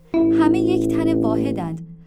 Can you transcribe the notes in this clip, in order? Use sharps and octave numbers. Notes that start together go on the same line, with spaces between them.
A1 E4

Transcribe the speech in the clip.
همه یک تن واحدند.